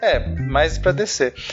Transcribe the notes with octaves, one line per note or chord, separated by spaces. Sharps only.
D#1
E2
C3
B1
G1
C#3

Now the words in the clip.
É, mais para descer.